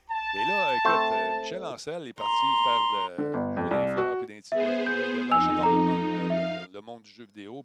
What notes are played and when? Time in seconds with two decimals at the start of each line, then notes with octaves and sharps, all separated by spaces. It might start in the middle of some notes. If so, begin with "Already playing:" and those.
0.11 A5
0.85 A3 C4 C5
2.19 A#5 C6
3.18 D3
3.34 G1
3.57 F2
3.71 C2
3.98 F#4
4.52 B3 G#4 C5 E5
4.86 G6
5.31 F2 D#4 G#5 E6 F7
5.63 A4 A#5
6.30 E5 F5